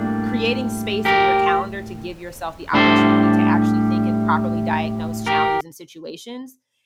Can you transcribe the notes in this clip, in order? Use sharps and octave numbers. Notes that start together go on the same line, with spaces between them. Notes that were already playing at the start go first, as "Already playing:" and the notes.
Already playing: A2 G3 A#3 D4
G4 A#4
A2 G3 D4 A4 C5
G4 A#4